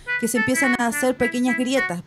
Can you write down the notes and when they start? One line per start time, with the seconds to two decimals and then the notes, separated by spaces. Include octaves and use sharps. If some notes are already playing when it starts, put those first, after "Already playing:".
0.08 B4
0.37 A4
0.55 E4
0.64 F#4
0.93 D4
1.20 E4
1.48 E4
1.77 F#4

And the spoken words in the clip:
que se empiezan a hacer pequeñas grietas.